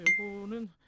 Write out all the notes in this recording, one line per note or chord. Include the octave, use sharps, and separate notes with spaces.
C7